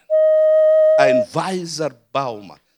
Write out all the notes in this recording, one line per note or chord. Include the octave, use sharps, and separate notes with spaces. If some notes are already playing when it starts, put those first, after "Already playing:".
D#5